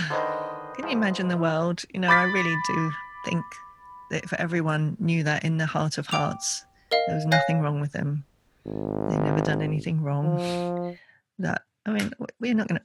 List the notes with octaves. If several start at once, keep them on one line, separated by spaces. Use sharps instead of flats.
D3 D#3 B4 C5 D#5
G#2 F3
E4
B5 D6 A6 B6
G5 D6 F7
A#4 D#5 F5
C#5 F5 G#5 F#6 A#6
G#1
F3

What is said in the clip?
Can you imagine the world? You know, I really do think that if everyone knew that in the heart of hearts, there was nothing wrong with them. They never done anything wrong. That I mean, we're not going to.